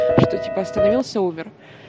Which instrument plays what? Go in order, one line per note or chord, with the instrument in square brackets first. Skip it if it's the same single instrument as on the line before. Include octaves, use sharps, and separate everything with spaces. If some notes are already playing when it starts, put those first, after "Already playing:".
Already playing: [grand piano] B4 D#5
E5
D#5